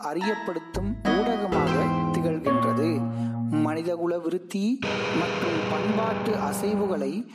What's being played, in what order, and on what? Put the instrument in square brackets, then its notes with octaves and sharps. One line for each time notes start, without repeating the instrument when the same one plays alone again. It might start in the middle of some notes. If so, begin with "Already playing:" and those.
[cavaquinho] E4 A#5 [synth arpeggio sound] A5
[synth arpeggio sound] G#1
[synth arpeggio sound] G3 B3 [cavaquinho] E4 F#4 D#5
[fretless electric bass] E2 G#2 [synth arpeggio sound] F#4 G#4 [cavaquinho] B4 E5 F5
[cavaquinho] C5 G5 C6 [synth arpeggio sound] E6 B6 D7
[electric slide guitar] A#2 [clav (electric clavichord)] C#5
[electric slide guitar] G3 G4 G#4 A#4 B4 D#5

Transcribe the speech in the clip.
அறியப்படுத்தும் ஊடகமாக திகழ்கின்றது. மனிதகுல விருத்தி மற்றும் பண்பாட்டு அசைவுகளை